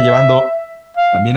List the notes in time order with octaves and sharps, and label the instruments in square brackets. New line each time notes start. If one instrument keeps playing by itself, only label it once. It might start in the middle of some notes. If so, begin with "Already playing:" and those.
Already playing: [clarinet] E5
F5